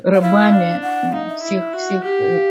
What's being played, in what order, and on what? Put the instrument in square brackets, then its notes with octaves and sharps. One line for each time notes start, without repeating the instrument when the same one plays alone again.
[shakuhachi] F#5
[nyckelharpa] E4 [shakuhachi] F5
[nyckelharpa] D4
[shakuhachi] F#5
[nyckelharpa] D#4 [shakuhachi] F5
[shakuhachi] E5
[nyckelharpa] E4
F#4
[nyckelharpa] G4 [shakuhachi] F#5
[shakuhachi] F5